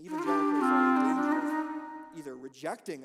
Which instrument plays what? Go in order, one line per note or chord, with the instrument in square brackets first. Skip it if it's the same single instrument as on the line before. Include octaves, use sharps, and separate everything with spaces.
[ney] D#4
F4
[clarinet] D4 [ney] G4
[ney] G4
[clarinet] C4 [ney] F4
[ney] D4
D#4
D4
D#4
D4
D#4